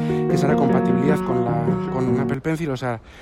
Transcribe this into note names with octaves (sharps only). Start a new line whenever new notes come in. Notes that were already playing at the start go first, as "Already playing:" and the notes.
Already playing: D#3 A#3
F#4
F3
A#3
F#3
F#3
F#3
F4
D#3
F#3
F#4
A#2